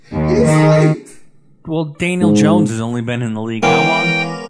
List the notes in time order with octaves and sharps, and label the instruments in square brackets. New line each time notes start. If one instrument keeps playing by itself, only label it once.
[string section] D#2
D#3
[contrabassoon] G#2
[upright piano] E3 [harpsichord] G#3 B3 C#4 [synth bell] A#4 F5 D6 [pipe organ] G5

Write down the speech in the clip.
He's elite! well, Daniel Jones has only been in the league how long?